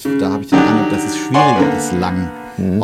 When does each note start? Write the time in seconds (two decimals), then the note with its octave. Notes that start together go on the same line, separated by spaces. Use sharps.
0.05 C#3
0.52 D3 D#3 F#3 D4 D#4 G4
1.34 C#5 D5 F#5 G#5 C6
1.56 D3 A#3 B3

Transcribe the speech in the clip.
da habe ich den Eindruck, dass es schwieriger ist, lang mhm.